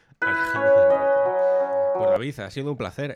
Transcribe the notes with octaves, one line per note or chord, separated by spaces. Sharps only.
E4 B4
C#4 C#5
C#4 D#5
F#3
C#4
F#3